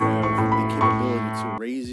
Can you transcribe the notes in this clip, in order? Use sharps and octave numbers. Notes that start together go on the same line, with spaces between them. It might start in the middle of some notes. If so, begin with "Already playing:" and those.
Already playing: A2 E3 C#6
C#6
A2
B5
A2 C#6